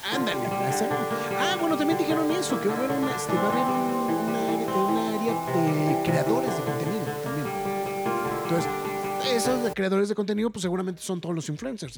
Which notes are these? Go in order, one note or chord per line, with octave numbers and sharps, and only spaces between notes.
D3 F4
G3
G3
D3
D3 D4
A#3
G3
G3
G3
D3
D3
A#3
A#3 E4
D3
E4
D3
D4
D3
E3 D4
C4
E3 C4
G3
C4
E3
G3
E3
C4
E3
C4
E3
C3
G3
E3
C3
E3
D3 D4
D3
D3
D3
A#3
G3
G3
G3
A#3 F4
D3
E4
G3
D4
D3
G3 D4
G3
G3
D3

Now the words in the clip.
Ándale, güey. Ah, bueno, también dijeron eso, que va a haber una, este, va a haber un, una, are- una área de creadores de contenido también. Entonces, esos de creadores de contenido, pues seguramente son todos los influencers.